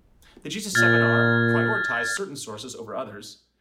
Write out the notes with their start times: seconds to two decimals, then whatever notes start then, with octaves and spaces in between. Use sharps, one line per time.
0.75 A#2 F6 G#6 A6